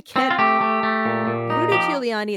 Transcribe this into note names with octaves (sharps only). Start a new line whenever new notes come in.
C4
F4
A3 G4
A3
A3
A#2
A#2
D#4
F3 G4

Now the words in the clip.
can't. Rudy Giuliani